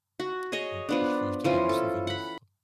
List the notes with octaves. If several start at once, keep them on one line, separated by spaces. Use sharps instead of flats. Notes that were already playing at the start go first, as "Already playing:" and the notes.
F#4
G#4 C#5 D#5
F3 B3 D4
E3 F3 C#4 F4
A4
F#5 B5